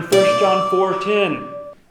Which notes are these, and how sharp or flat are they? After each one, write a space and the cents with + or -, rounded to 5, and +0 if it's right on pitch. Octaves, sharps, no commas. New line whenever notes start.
D5 -10